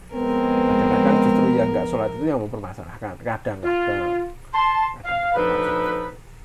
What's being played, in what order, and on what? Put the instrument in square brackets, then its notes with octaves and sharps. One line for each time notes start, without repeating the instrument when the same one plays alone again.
[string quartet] F3 A#4 [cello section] G#3 [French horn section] B3 [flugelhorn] C4
[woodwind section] F4
A5 C6
F5
D2 F3 D#4 A4 B4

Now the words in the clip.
kadang-kadang justru yang enggak sholat itu yang mempermasalahkan. Kadang-kadang. Kadang-kadang seperti itu.